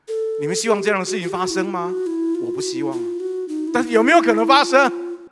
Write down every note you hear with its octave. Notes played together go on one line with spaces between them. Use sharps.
A4
G#4
G4
F#4
F4
G4
F#4
E4
F4
F#4
E4
F4
F#4
E4
F4
F#4
D#4
E4
E4
F4